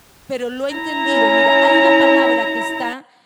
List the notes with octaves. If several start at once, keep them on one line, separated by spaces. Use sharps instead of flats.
E4 A#5
C#4